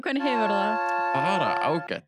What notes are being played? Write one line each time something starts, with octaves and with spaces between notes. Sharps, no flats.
F4 C#5 A5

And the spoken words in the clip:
hvernig hefur það? bara ágætt,